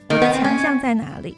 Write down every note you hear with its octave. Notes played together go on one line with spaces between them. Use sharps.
D#3
B3
C4
C#4